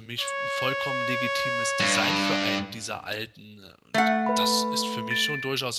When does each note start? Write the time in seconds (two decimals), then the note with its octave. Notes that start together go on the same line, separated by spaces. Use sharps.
0.21 C#5
1.80 G2
3.94 A3 F#5
4.26 B4 B5
5.11 A6 D7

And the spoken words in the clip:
mich ein vollkommen legitimes Design für einen dieser alten. äh, Und das ist für mich schon durchaus